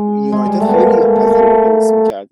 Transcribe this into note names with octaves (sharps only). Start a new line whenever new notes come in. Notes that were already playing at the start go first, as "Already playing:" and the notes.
Already playing: G#3
G#3
G3
A3
B3
A#3
G#3
A3
A#3
A3